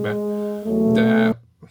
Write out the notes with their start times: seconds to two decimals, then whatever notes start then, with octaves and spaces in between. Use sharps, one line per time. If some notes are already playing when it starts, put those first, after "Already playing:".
Already playing: G#3
0.64 E2 C#3 F#3 A3